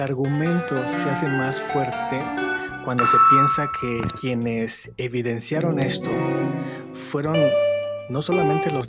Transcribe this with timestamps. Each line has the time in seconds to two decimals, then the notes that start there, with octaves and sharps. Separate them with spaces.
0.24 C4
0.45 B3
0.76 D4
0.93 F3
1.26 G4
1.52 A3
1.69 F#5
1.92 A#3
2.20 D4
2.37 F#4
2.99 C#6 E6
5.56 D3 F#3 B3
6.03 C#3 E3 C4 D#4 F#4
7.34 D5
8.32 G4